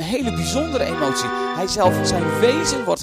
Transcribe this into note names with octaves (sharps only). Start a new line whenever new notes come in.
E2 F5 D#6
B3 F#4 G4 A6
G#2 B2 D#3 G4 B4 C#5
D#4 A#4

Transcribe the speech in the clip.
hele bijzondere emotie. Hij zelf, zijn wezen wordt